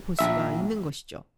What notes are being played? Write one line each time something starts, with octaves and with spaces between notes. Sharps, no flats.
A#1 E5